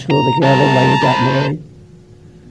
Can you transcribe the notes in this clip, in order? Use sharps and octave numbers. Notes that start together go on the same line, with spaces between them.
A#5
C2 A5 A#5
C5 B5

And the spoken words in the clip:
school together, later got married.